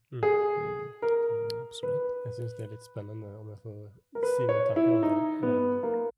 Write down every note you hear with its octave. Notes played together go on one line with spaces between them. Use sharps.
G#4
A#4
B4
A#4
B4
C#5
E4
D#4
B3
A#3